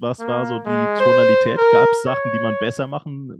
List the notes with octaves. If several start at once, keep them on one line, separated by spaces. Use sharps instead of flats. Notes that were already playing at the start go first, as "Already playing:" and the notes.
A#3
G#3
C5
A#4
C#5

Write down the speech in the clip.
was war so die Tonalität? Gab es Sachen, die man besser machen